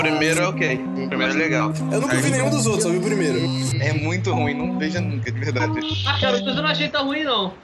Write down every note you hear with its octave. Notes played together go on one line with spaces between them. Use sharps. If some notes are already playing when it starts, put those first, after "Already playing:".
Already playing: D#4
D#3
C4
F#3
D#4
D#3
C4
C3
A3
E3
C4
C3
A2
A2
B3
F#3
A2
A2
D#4
G2
G3
E3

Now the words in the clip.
primeiro é ok. O primeiro é legal. Eu nunca vi nenhum dos outros, só vi o primeiro. É muito ruim, não veja nunca, de verdade. Ah, cara, o eu não achei tão ruim, não.